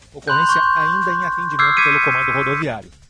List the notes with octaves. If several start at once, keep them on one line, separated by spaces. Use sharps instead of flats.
B5 C6 F#6 G6
C#6 G6
D6 E6 F6 G6 G#6 C7
D6 G#6 B6 C#7 D#7